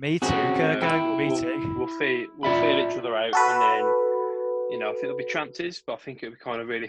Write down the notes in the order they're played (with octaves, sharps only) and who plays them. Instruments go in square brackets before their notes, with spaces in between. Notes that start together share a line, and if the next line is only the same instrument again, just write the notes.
[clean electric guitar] C4 C#4 F#4 G#4
E4 G5
F4 D5 E5 B5
[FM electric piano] F#4 A4 B4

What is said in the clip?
Me too, Kirko. You know, we'll, Me we'll, too. We'll feel we'll feel each other out, and then you know I think there'll be chances, but I think it'll be kind of really